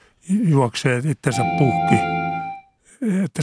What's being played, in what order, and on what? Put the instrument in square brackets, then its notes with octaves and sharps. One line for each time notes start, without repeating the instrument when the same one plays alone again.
[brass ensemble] A1 F2 F5 [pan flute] G5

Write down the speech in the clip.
juoksee itsensä puhki. Mm että